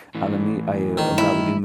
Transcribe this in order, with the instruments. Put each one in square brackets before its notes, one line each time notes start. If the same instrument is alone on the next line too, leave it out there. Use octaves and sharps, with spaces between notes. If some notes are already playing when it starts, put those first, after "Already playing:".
[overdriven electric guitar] A2 E3
[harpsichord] D#3
[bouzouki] E4